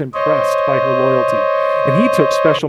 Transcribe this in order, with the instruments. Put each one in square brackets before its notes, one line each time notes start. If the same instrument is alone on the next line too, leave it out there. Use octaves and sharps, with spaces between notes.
[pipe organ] C5 C#5 D#5